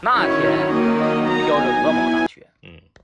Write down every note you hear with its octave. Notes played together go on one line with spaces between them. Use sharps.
D#3 F#3 C#4 E4 C#5
D#3 F#3 A#3 D#4 D#5
D#5
F#3 B3 D#4 A#5
G#5
F#3 B3 E4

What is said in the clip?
那天啊飘着鹅毛大雪，嗯，